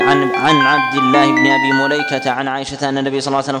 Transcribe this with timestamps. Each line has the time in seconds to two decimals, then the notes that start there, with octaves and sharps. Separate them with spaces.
0.01 F#4
0.34 G5
0.49 C6
0.61 G6
0.78 G5
0.97 D6
1.14 D#4
1.37 B6
1.50 A#5
1.71 F#6
1.99 G5